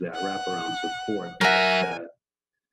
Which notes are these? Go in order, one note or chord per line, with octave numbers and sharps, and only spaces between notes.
F#5
F#3 F#4 A#4 E5 G#5